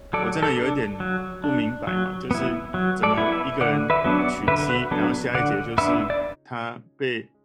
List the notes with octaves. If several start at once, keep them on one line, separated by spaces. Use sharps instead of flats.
F#3 A4 D5
A4
D4
F#3
D4
F#3
B3 E4
F#3
A4 D5
B3 E4
B4 E5
D3 D5 F#5
B4 E5
F#3 B3 D4
D5 F#5
D3 B4 E5
F#4 B4
F#3 B3 D4 A4
D3 D5 F#5
B3 D4 B4 E5
D5